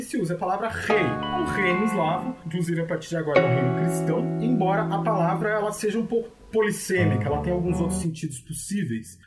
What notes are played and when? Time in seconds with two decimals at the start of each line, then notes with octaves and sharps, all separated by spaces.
0.90 D2 G#3 F#4 B4 F5 G#5 D#6
1.23 B5
1.70 F3 A3 C5
2.02 G1
3.36 E3 C#4 F#4 C#5
6.96 G#2
7.27 D2
7.65 D#2 F#3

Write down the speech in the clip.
se usa a palavra rei. É um reino eslavo, inclusive a partir de agora é um reino cristão, embora a palavra ela seja um pouco polissêmica, ela tem alguns outros sentidos possíveis.